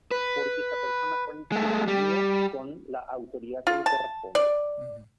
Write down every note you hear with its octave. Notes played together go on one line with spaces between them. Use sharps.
B4
G#3 A3
G3
F4
A5
D5